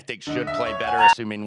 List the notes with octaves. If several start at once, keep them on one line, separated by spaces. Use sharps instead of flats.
D3 D#5
E5
C#5
F#5 G#5
A#5 F#6 G#6 A6